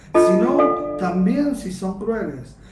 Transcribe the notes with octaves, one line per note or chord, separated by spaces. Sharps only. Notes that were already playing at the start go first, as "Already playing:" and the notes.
D4 F4 A4 D#5 A5
D4 A4 D5 F5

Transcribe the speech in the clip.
sino también si son crueles.